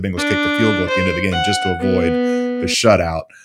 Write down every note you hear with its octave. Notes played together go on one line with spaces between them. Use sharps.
D4
C5
F#5
B3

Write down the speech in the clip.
Bengals kicked a field goal at the end of the game just to avoid the shutout.